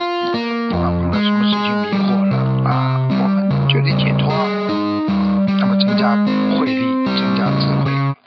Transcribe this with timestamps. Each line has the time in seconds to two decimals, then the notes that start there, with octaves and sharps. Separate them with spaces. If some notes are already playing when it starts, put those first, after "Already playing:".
Already playing: F4
0.34 A#3
0.73 F2
1.13 G#3
1.53 G#4
1.93 G3
2.31 C3
2.71 C4
3.11 G3
3.50 C#3
3.90 G3
4.30 G#4
4.69 D#4
5.08 G3
5.48 G3
5.88 G#3
6.27 C4
6.67 C4
7.06 G3
7.46 C#3
7.86 C#3